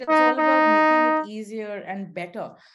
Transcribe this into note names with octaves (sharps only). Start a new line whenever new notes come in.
D#4
D#4